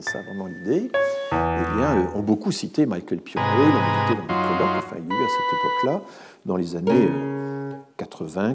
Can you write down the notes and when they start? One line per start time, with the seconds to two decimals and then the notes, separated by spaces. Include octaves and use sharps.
0.07 A6
0.94 C#5
1.32 E2
3.37 G#2 C3 B4 G#5 A#5 D#6
4.29 F#2 F#3 D#4 F4 C6
5.10 B4 B5
6.87 C#3 A#4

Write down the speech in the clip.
ça vraiment l'idée, eh bien, ont beaucoup cité Michael Pioré, l'ont invité dans des colloques. Enfin, il y a eu à cette époque-là dans les années 80,